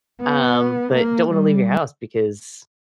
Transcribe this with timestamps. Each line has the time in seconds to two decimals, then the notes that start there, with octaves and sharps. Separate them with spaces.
0.21 B3
0.93 A#3
1.29 G3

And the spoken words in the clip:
um, but don't want to leave your house because